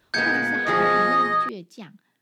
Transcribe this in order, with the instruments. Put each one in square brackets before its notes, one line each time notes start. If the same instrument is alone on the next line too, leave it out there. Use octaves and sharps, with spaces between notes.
[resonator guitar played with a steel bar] A#2 G#3 B3 [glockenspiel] G6 G#6 C#7
[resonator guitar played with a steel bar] B2 F3 G#4 [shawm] D#5